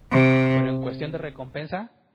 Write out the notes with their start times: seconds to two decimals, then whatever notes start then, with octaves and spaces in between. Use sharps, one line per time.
0.12 C3